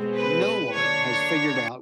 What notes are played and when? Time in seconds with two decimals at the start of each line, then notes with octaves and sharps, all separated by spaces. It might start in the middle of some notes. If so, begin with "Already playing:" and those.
Already playing: B2 G#3 C4
0.15 B4
0.73 D3 F#3 A#3 D4 C#5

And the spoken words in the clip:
no one has figured out